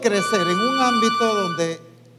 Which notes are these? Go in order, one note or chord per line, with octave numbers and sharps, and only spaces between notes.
D6 F#6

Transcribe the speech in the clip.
crecer en un ámbito donde